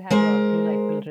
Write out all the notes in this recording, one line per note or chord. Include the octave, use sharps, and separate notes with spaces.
G#3 A#4 C5